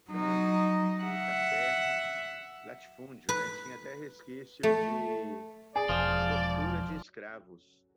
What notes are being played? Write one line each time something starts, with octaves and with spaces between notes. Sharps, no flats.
F#3 D#4
E5 F#5
B4
A3
G#4 D5
E1 F3